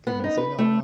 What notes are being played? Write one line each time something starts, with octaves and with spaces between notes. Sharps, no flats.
B3
D#4
B4
A3